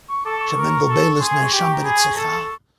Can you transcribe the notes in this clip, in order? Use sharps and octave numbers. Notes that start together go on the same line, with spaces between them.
C#6
A4 D6
C#6
A#4
A4
G#4 C6
C#6
G4 D6
C#6
A#5
G#4 B5
C#6
A4 C#6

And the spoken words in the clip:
כשמנדל ביילס נאשם ברציחה,